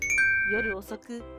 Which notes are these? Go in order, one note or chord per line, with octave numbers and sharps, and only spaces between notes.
C#7
D7
G6